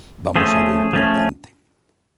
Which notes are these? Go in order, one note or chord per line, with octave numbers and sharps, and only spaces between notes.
F3 A3 C#4 G#4
F3 A3 C#4